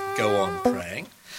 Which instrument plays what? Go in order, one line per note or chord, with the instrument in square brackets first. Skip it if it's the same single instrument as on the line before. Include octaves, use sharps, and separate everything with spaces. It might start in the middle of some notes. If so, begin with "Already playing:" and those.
Already playing: [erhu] G4
[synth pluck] B3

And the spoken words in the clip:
go on praying.